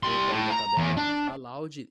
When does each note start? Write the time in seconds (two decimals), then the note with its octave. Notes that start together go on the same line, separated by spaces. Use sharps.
0.03 G3 C6
0.31 A2
0.51 A#5
0.78 E2
0.97 D4